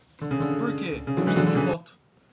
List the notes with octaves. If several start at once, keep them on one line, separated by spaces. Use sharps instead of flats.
D3
C#3
D3
C#3
D3 F#3
E3 G#3
D3 F#3
D3
C#3 E3